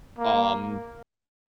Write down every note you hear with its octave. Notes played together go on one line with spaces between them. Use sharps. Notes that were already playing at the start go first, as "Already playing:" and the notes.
A#3